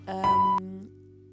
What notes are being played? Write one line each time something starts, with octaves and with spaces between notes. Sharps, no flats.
B5